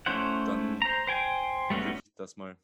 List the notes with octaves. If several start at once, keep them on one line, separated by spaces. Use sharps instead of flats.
A3 C#4 E4 C5 F#5
C5 A#5
C5 G5 G#5
G3 A3 B3 C#4 F#4